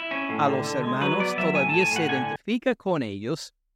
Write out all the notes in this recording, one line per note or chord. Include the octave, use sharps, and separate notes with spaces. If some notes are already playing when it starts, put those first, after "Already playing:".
Already playing: E4
C#4
A2
D3
D3
G#3
F#3 B4
B3 D5
F#3 E5
A2 G#5
A2 A5
G#5
A2 F#5
D3 G#5